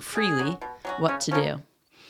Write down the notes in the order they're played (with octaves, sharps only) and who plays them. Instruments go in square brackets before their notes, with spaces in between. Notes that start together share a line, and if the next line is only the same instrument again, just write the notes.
[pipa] B2 [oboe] G#4
[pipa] F#3 C#4 F#4
B2
F#3 C#4 F#4
[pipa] C#3 [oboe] C#4
[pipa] F3 [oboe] C#4
[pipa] A#3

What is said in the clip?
freely what to do.